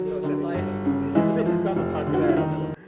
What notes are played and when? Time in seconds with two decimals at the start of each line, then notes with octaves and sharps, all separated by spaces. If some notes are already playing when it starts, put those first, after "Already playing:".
Already playing: D#3 F#3
0.23 D3
0.54 G1
0.85 C#3
1.15 E3 G#3 E4
1.46 F3
1.76 F1
2.06 D3
2.14 F#4
2.22 F4
2.29 E4
2.36 D#3 D#4